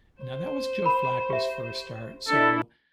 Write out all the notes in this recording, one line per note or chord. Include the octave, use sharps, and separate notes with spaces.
C5
A#4 B5
G4 E5
D4 E4 A4